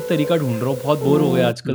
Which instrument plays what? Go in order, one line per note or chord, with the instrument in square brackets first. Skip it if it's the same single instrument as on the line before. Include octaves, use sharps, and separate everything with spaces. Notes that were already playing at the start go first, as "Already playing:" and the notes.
Already playing: [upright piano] A4 B4
C5
B4
C5
B4
A#4
[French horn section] D#2 C#3 F3 A#3 [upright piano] A4
[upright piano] G#4
F#4
F4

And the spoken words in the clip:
तरीका ढूंढ रहा हूँ बहुत बोर हो गया आजकल